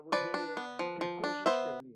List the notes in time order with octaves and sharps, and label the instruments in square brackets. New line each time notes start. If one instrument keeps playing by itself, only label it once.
[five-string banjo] F3 B4 D5
D4
B3
F3
F3
D4
B3 C5 E5